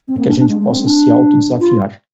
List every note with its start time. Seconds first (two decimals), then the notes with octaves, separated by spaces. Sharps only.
0.08 C4
0.18 A#3
0.27 D4
0.38 D4
0.48 G#3
0.59 G#3
0.69 C4
0.84 D4
1.60 F4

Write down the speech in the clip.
para que a gente possa se autodesafiar.